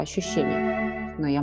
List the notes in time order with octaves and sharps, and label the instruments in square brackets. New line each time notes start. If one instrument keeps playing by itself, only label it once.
[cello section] A3 F#4 E5